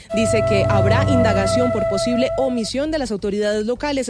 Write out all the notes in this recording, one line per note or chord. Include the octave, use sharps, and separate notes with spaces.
B1 G2 E5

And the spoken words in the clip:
Dice que habrá indagación por posible omisión de las autoridades locales.